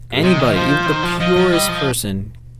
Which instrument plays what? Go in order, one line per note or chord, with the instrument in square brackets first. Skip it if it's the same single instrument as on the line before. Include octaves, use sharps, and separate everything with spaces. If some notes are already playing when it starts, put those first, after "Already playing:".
[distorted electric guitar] C3 [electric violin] D#5
[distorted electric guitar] D#3
[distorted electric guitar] F3 [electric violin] C5
[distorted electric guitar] D#3
F3
[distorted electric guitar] F3 [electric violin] D#5
[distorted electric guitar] F3
[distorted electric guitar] G3 [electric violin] D#5
[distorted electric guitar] F3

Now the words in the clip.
Anybody, even the purest person,